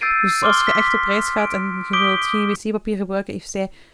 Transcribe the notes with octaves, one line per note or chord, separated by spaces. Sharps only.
E6 G6 A6 C7 D7 D#7
C6 D6 F6 G7
B6
D7
D6 D#6 G6 B6 D7 G7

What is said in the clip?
Dus als je echt op reis gaat en je wilt geen wc-papier gebruiken, heeft zij